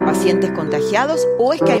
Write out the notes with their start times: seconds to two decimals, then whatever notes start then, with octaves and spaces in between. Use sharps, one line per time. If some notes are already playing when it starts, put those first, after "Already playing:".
Already playing: C2 C3 F#3
0.22 G4
0.67 A4
1.13 B4
1.59 E3 G3 C5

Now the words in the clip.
pacientes contagiados o es que hay